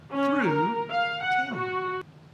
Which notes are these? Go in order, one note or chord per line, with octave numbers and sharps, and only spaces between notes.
C#4
A#4
F5
F#5
F#4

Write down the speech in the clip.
through Tamar.